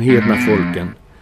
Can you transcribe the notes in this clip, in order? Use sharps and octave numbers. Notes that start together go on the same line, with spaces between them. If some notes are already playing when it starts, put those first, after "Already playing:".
G#2
G#2
B2
F2